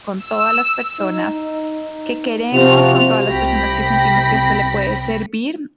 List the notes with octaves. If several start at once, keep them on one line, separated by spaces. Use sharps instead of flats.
E6
D#4
C3 F3 F4 F#4 C5 F7
C2 C3 G5 B5 A#6 B6